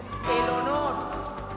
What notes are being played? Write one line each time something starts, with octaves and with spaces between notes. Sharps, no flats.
E3 F3 G3 G#3 E4 F#4